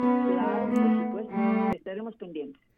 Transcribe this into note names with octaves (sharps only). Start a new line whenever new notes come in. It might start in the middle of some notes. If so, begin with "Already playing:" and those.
Already playing: B3 C#4
G#3 A#3
A3 B3
G3 A3